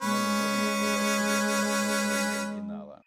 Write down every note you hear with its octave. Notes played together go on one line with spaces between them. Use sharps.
G#3 C#4 B4